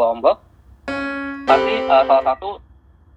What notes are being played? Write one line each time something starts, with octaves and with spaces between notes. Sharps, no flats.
C#4
C4 G4 A4 B5 F#6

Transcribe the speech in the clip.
Lombok, pasti uh, salah satu